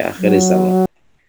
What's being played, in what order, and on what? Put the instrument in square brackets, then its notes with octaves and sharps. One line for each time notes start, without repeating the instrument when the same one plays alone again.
[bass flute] F#3